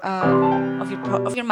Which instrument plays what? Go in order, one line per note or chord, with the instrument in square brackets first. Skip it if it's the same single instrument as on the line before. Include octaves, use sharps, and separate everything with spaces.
[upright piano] C3 E3 G3 D6
C6
A5
G5
B2 G3